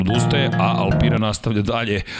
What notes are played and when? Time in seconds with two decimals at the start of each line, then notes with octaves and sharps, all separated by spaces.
0.10 F3
0.14 A#2 D#3
0.52 A#2 F3
0.91 D2 D#3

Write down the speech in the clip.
odustaje, a Alpina nastavlja dalje.